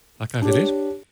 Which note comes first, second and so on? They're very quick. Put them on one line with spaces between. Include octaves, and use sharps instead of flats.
D4 G4 C#5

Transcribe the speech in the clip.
Takk fyrir.